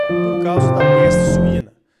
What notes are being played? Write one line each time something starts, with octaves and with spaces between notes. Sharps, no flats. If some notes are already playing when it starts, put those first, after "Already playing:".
Already playing: D5
F3
F3
C3
D3 C5
F1
F1